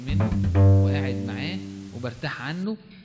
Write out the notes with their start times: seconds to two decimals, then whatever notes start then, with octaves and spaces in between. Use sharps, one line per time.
0.08 G2
0.20 A2
0.32 G2
0.44 F2
0.55 G2